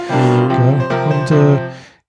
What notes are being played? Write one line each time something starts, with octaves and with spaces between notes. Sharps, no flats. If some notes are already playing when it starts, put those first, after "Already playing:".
Already playing: F4
C3 G3 A#3 D4
F4
C3 F3 C4 G4
C5
C3 F3 C4 A#4
C5
C3 F3 C4 C5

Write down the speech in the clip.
Mhm. Und äh,